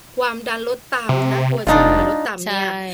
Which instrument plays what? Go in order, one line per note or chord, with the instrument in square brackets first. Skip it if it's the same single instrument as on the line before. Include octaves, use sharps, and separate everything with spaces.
[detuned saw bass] C3
[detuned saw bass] F1 [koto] D4 D#4 F4